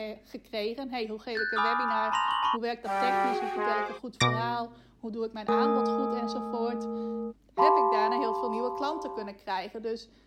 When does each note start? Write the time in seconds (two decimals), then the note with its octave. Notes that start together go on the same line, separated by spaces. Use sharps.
1.35 F#6 G6 A6
1.56 G#5 B5 D6 D#6 F6
1.88 B5
2.12 A5 A#5 C6 A#6 F7
2.28 C#6 F#7
2.43 A5 B5 C#6
2.86 G3 F#4 G#4 G5
3.57 G#3 G#4 C5 D6
4.20 B2 D6 A#6
5.48 A3 A#4 G#5 D#6
7.57 G4 F5 A5 B5 C6 D6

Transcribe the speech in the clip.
gekregen. Hey, hoe geef ik een webinar? Hoe werkt dat technisch? Hoe vertel ik een goed verhaal? Hoe doe ik mijn aanbod goed enzovoort? Heb ik daarna heel veel nieuwe klanten kunnen krijgen. Dus